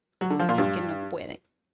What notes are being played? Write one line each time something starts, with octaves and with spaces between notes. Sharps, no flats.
F#3
D3
F3
A#2
G2